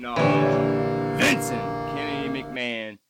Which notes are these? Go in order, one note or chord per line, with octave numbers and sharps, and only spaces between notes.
A#1 D3 E3 G3 C#5
A#3